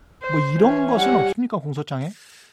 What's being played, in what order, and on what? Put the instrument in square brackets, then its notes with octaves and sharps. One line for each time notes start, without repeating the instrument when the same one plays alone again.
[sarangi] C5
[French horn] E3 [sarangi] C#4
[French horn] G3 [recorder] F#5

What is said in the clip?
뭐 이런 것은 없습니까, 공소장에?